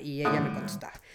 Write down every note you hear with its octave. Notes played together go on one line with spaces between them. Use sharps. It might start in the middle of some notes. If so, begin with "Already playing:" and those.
A2 D3 D#6
D#3 G3 G#3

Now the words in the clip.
Y ella me contestaba,